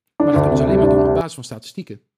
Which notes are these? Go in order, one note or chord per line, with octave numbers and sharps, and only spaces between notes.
D4
D2
C3
G3
D4